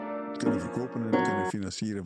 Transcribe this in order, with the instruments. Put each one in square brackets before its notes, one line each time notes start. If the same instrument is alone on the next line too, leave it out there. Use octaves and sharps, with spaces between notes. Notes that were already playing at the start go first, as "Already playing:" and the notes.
Already playing: [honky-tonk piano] A3 D4 F4 A#4 D5
F3 A#3 C#4
[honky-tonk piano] F3 A#3 C#4 [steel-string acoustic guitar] F#3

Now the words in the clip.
het kunnen verkopen en het kunnen financieren